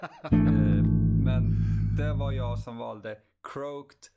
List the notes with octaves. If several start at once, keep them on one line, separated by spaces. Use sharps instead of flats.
G#1 E3 A3 D4